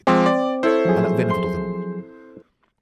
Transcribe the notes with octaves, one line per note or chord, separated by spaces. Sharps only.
F3 G#3 C4 D6
D5
E4 A4 C5 C#5
F3 F#3 G#4
C6